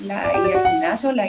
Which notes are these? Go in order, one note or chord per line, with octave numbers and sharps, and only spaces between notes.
D5
G4
D5
F#4
F#5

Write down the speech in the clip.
la ida al gimnasio, la